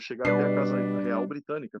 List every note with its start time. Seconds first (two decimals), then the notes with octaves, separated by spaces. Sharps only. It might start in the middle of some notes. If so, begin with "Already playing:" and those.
0.25 B2 G3 D4 B4 D5 C7